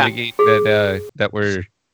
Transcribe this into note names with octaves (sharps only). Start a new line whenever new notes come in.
G5
G#4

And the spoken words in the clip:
of the game that uh that were